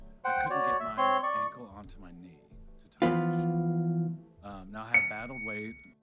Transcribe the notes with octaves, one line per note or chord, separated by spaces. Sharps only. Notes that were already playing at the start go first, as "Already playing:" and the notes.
C5 F#5 G5
F#4 C#5 D5
E5
C4 C#5 C6
D5 C#6
E3 F3 B3 F4
C#7